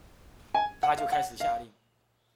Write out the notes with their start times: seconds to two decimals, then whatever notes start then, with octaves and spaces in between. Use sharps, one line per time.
0.54 G#5
0.83 F#5
0.98 F5
1.12 F#5
1.40 F5